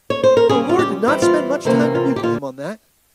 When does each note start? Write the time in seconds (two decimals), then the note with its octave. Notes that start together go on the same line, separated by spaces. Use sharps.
0.10 C#5
0.24 C5
0.37 A#4
0.49 C#3 G3 C#4 G#4
0.69 F4
0.79 G4
1.08 E3 G3 C4 E4
1.22 F4
1.65 C3 E3 A#3 C#4 C5
1.81 A#4
1.95 F4
2.16 G4
2.23 A#2 F4